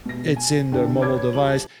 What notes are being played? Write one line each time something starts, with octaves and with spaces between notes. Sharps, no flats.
B2 A#6
G#5
E2 B2 D3 G#4 G5
B4 C#5 D6 G#6
D#1 F#7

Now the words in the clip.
It's in the mobile device.